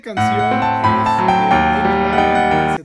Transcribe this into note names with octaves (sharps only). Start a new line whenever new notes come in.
A2 F#5
F#5
C4
A5
A2 B5
A5
F#3
G5
D#2 G5
G3
F#5
D#4 G5
F#5
D#3 G5